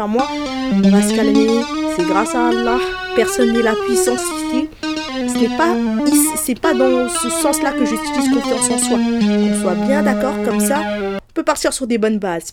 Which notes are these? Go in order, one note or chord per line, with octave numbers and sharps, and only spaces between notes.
D4
C4
G3
G3
G#3
A3
C#4
C#4
C#4
D4
D#4
D#4
E4
F#4
G4
G4
G4
G#4
G4
F#4
F#4
F4
D#4
D#4
D#4
C4
B3
B3
A#3
A3
D4
D4
D#4
F#4
F4
E4
D#4
D4
D#4
D4
C#4
C4
C#4
C4
B3
B3
B3
A#3
G#3
G#3
G#3
G3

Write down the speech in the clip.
à moi. On va se calmer, c'est grâce à Allah, personne n'est la puissance ici. Ce n'est pas c'est pas dans ce sens-là que j'utilise confiance en soi. Qu'on soit bien d'accord, comme ça, on peut partir sur des bonnes bases.